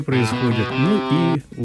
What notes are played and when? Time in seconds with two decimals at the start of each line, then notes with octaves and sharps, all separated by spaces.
0.12 A2
0.32 B2
0.51 B2
0.71 C3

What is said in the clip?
происходят, ну и